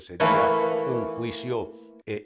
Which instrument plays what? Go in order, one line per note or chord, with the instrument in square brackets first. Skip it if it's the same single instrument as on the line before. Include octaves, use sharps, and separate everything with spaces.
[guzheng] E3 A3 A#3 A4 B4 C#5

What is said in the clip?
sería un juicio eh,